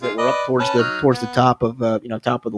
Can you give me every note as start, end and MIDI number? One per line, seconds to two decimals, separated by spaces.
0.02 0.13 56
0.02 0.13 65
0.18 0.45 71
0.18 0.45 74
0.18 0.45 75
0.59 0.77 61
0.59 0.77 71
0.59 0.77 81
0.78 1.00 54
0.78 1.00 63
0.78 1.00 89
1.11 1.42 59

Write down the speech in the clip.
that were up towards the towards the top of uh, you know top of the